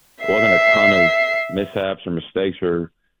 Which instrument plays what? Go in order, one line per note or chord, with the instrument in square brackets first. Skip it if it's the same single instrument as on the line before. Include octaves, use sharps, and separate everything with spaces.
[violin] E5 C7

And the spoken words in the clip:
it wasn't a ton of mishaps or mistakes or